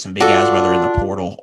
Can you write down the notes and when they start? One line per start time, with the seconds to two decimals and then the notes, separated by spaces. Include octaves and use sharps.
0.20 D4 F4 F#4 A4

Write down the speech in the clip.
some big guys, whether in the portal